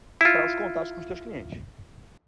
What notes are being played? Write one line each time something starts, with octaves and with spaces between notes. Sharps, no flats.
E4 F4